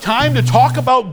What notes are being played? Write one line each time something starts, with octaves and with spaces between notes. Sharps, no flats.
B2